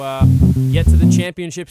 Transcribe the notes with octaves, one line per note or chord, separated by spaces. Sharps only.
F#2 C3
E2 C3 F#3
C3
F#1
D#2 A#3
A2 F3 B3